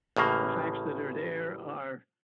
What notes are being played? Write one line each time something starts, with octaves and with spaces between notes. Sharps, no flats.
A1 A2 C#3 A#3